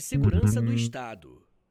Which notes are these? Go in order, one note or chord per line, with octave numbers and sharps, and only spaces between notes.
C#3
G#2
F2
G#2
A#2